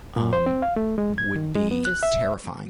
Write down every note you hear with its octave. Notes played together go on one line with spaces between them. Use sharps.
A#2
C5
C4
F5
A3
G#3
G#6
D#3
G#3
B3
F#6
E5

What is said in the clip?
um, would be just, terrifying.